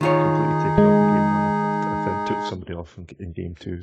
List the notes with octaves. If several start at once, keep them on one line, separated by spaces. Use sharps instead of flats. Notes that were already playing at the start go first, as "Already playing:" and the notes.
D#3 D#4 F4 G#4 C#5
G#3